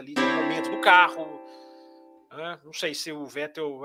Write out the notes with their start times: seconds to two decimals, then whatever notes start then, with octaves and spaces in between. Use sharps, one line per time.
0.16 C4 D4 E4 G4 C5 C#5